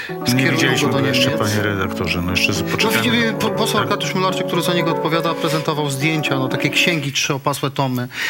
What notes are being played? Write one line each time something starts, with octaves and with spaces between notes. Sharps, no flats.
E3 F#4
D4
A3 C#4
D4
E3 F#4
G4
A3 C#4 A4
C#5
E3 C#5
C#5
B4
A3 C#4
G4
E3
A3 C#4
E3
A3 C#4
E3 G4
A3 C#4 A4
D3 B4
C#5
F#3 C#4
B4
G4
D3 A4
F#3 C#4
D3
F#3 C#4
D3 B4
C#5
F#3 C#4 B4
A4
F#3
C#5
C#4 B4
C#5
F#3
C#4
G4
F#3 F#4
D4
C#4 E4
C#4
F#3 D4
C#4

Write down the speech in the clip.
Nie skierują go widzieliśmy do go jeszcze, Niemiec. panie redaktorze. No jeszcze No poczekamy. widzimy, na- po- poseł tak. Arkadiusz Mularczyk, który za niego odpowiada, prezentował zdjęcia, no takie księgi trzyopasłe tomy,